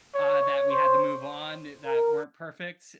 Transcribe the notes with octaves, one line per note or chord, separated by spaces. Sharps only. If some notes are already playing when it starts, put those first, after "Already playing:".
C#5
C#5
C5
A#4